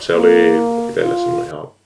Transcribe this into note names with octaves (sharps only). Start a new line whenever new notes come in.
A#3
F4